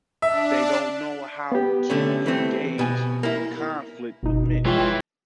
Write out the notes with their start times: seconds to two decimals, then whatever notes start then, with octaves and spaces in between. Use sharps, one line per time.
0.22 D4 E5
1.52 B3 G4
1.90 D3 A3 C#4
2.26 E3 A3 C4
2.79 B2 G#5
3.23 A#3 E4
4.23 G1 B2 D#4
4.65 E3 G#3 F4 C#5 G5 C6 C#6